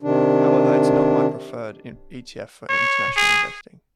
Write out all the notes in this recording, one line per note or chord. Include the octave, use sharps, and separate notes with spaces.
C3 D#3 D4
C#5
G#4